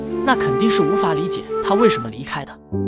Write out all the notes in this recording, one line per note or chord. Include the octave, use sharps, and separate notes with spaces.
F4
G4
A4
G4
A4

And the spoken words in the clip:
那肯定是无法理解他为什么离开的。